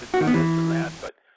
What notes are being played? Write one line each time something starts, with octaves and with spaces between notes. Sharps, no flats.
F#4
D#3
B3
E3